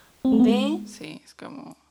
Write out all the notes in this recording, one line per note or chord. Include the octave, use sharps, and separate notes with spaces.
C4
A3
B3
G#3